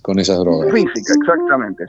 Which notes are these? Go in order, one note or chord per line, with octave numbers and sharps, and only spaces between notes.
C4
G4
F4
D4
D#4
F4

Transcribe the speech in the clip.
con esas drogas. Física, exactamente,